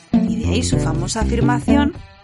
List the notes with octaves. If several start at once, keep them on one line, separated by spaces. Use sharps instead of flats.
F#3 A3 A#3
F2
F1 B2 D3
C2
C3 C4 D4
D#2 A3 B3